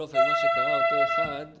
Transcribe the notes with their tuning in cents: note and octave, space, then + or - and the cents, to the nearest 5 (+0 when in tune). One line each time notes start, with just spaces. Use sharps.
E5 +30